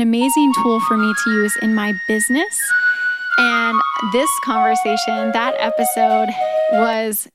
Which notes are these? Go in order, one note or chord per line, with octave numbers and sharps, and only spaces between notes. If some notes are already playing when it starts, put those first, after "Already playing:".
A#5
C#6
D#6
F6
G#6
A#6
A#6
G#6
F#6
F6
D#6
C#6
B5
C#6
F#5
F5
C#5
C#5
D#5
F#5
F#5
F#5
D#5
D#5
F5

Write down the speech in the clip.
amazing tool for me to use in my business. And this conversation, that episode was